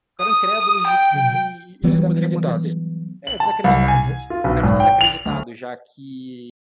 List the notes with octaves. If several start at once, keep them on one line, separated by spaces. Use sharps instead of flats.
D#6
G5
E3 F#3 G3 B3
F#7
A5
C2
G#5
F4
B1
G#1
G5
F7
D2